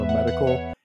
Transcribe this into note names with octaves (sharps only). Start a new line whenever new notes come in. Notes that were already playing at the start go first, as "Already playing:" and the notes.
Already playing: E2 E3 B3 B4 E5
F#5
F#5
C#5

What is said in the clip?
a medical